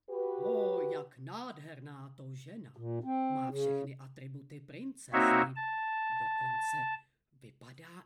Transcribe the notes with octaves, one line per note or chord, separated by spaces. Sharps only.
F#4 G4 B4
A#2
C4
C#3
A#3 C4 D#4 F#4 C#5 E5
A5